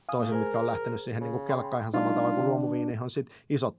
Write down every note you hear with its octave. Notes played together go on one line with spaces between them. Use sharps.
F5 G#5 D#6
G#4 A#4 C5 G#5
C#3
G5 B5 C6
F#3 G#3 D4 D#4 F4
D3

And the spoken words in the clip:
Toiset, mm. mitkä on lähtenyt siihen niin kuin kelkkaan ihan samalla tavalla kuin luomuviineihin, on sit isot